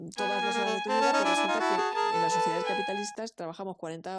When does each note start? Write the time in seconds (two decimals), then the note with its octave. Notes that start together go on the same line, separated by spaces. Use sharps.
0.18 B3 G#5
0.29 B3
0.41 A#3
0.54 A#3
0.65 A3
0.89 C4 A5
1.01 C#4
1.13 C#4 D#4
1.24 D4 E4 G#5
1.36 D4 E4
1.48 D#4 F4
1.60 E4 F#4 A5
1.77 F#4 G#4
1.95 G#4 A#4 A5
2.12 A4 B4
2.30 A4 B4
2.65 G#5